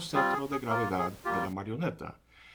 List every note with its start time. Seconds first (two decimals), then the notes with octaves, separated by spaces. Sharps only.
0.14 G3 C4 F4 G#4
0.33 G#4
0.51 G#4
0.69 A#3 A#4
0.73 F4
0.98 G#4
1.25 G3 A#3 F4 G4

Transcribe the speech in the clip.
centro de gravedad de la marioneta.